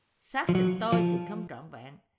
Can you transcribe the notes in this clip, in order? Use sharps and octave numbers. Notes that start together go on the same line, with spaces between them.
F3
F#3
F3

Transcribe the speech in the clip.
xác thịt tôi thì không trọn vẹn,